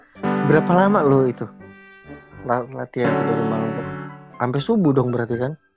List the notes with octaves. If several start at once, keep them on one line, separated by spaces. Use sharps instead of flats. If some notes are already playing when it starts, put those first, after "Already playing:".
D3 G3 B3 D4
D3 F#3 C#4